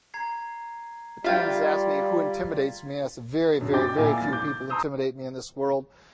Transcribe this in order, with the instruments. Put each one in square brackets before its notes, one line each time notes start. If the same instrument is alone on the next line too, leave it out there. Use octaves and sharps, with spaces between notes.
[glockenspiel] A#5 G#6 C7
[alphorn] G3 [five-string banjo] E4 F5 G5 [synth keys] F4 [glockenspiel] G#6 A6 B6
[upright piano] F#2 B2 D3
D#5 G5 D6 G6 A6
A#2 A#3 E4 G#5 D6
G#1 A6
D6 G6
A5 A#5 C6 D#6 E6 G6